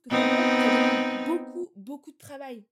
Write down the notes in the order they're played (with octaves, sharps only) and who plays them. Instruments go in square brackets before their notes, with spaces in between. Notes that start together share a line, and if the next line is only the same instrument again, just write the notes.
[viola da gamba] B3 C4 D#4